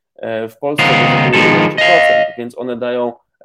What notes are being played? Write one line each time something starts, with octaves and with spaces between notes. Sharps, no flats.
C#2 D#3 B3 D#4 C5 F5
D#3 F3 G#3 A4
D#5 F5